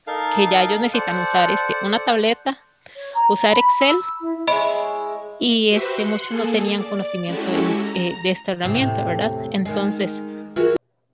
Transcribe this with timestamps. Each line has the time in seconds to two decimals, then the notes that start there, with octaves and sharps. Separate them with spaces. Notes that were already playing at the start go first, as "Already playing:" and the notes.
0.07 D#4 A4 A#4 F5
0.93 A4 C5 D5 F#5
2.97 C#5
3.15 A#5
3.51 B5
3.81 E6
4.21 E4
4.48 G#3 E4 C#5 D#5 B5 D7
5.69 F#4 G4 B4 C5 E5
5.99 C6 F#6 C#7
6.29 A#3 G#4 A4
6.75 D5
7.26 G#3 C#4 E4 F#4 G4 A4
7.78 A#5
8.63 E2 A2 C3
9.65 D#3 G#3
10.56 E3 F4 F#4 G#4 A#4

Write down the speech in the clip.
que ya ellos necesitan usar este, una tableta, usar Excel y este, muchos no tenían conocimiento en, eh, de esta herramienta, ¿verdad? Entonces,